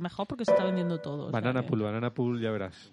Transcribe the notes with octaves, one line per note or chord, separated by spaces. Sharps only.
B4 D5